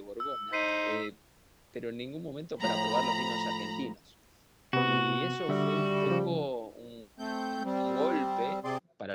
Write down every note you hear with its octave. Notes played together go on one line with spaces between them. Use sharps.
E6
D#4 C5 B6 C7 D#7
A2 F3 A3 A#5 B5
C3 B3 F#4
D3 G3 E5
C#3 F3
A3 C4 G6
G3 C4
C3 C4 G#4 D5 C6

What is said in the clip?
Borgoña, eh, pero en ningún momento para probar los vinos argentinos. Y eso fue un poco un, golpe para